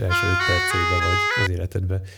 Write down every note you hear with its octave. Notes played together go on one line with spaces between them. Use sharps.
F4
F#4
G#4
G#4
B4